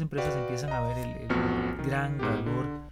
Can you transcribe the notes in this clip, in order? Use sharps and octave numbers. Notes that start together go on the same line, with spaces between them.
F#4 B4 D5 F5 G5
D#5 A#5
A1 F2 B3 F#4 F6 C#7
D#3
G#2 B3 G4
D3